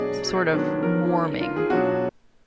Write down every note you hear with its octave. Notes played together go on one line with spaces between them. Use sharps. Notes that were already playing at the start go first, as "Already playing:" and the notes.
Already playing: B2 F#3 D4 G#4 D5 D#5
D#3 F#3 B3 D4
A#4
F4
G#4
B2 F#3 D4 F#4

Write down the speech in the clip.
sort of warming.